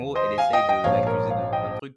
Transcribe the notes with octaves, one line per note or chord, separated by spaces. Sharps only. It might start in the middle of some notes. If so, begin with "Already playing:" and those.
Already playing: D#2 F3
C5 D#5
F5 G#5
D#5 G5
D#5 G5
A#1 G#2 F3 C#5 F5
A#4 C#5
C#5 F5
D#5 G5